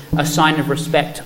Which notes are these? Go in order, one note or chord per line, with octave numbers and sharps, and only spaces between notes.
D#3 E3 D4